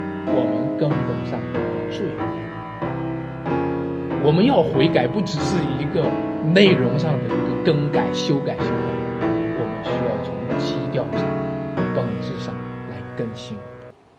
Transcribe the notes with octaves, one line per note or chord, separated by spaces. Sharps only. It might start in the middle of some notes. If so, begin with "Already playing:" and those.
Already playing: F#2 D#3 G3
G#2 D#3 G#3 C4 E4
E2 B2 F#3
G#1 G#2 F3 A#3
A#1 A2 E3
C2 C3 E3
F2 C#3 F3 A#3 C#4
E2 C3 E3
B1 A2 E3 G#3
F1 D#2 C#3 F3
G#2 E3 A3 C#4
B1 B2 F#3 B3
C2 A#2 F#3 B3 D4
D3 F#3 B3
F#1 E2 B2 G3 A#3
A#1 A2 E3 A3
F2 C3 F3 G#3 B3
C#2 C#3 F3 A3 D4
D#2 C#3 F#3 A3
B1 B2 F#3 A#3